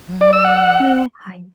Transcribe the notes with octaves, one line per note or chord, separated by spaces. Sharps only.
D5
E6
F#5